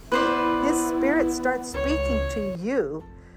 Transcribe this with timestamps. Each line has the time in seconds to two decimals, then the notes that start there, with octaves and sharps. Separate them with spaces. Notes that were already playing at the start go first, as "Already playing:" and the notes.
0.12 B3 E4 B4 C5 D5
1.74 C#2 C#5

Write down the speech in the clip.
He, His Spirit starts speaking to you,